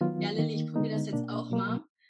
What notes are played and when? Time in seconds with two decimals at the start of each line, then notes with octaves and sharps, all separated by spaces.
0.01 D#3 F#3 B3 F4
0.39 D#3 A#3
0.76 D3 G#3 B3 D#4
1.13 B2 A#3 D4
1.51 B2 F#3 A#3